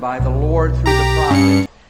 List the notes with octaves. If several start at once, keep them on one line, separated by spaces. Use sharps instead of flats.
B1
G4 A#5
G2 C#4 C#7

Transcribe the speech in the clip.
by the Lord through the prophet,